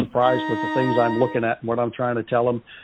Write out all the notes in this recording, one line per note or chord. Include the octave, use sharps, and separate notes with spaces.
D#4 A#5